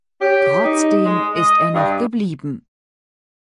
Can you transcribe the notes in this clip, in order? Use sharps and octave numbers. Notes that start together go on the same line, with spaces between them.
C#4 G4
D#4
G#3
D#5
G2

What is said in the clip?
Trotzdem ist er noch geblieben.